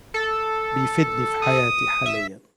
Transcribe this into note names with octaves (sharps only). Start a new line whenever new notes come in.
A4
D#6
E5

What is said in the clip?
بيفيدني في حياتي حاليا.